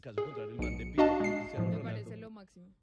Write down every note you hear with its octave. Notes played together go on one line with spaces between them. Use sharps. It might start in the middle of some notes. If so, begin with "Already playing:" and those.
G#4
B1 C#7
D4 F#4 D#5 F5 A5
G#3 C7
A2 F3